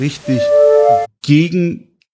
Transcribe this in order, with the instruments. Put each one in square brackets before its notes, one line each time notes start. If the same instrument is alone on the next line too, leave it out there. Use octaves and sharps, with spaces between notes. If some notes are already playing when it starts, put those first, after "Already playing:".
[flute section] D5
A4
F5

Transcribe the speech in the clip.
richtig gegen